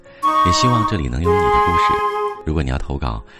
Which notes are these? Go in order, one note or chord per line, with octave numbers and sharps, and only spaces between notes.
D#4 C#6
G#4 C6